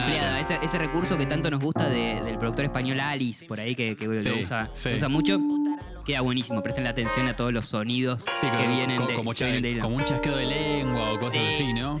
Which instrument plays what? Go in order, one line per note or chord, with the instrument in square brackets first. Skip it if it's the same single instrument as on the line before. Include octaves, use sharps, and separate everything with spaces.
[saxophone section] C3 [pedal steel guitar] F4
[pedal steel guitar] C#3 F#4 D5
[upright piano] A#1
[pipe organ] D4
[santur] C#4
[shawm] D#4 [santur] C5
[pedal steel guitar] F4 G4 A#4 B4 C#5
[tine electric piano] D4 A#4
[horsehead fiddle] G#3 A4
A4 C5
G4 A#5